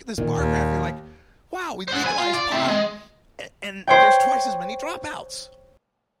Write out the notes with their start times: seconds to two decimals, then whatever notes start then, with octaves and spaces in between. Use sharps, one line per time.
0.18 A#2 D#3
0.37 D#2
1.88 C5 F#5
2.04 E4 G#5
2.18 F4 F5
2.34 D5
2.52 A3 C4
2.68 G#3
3.87 C5 C#5 G5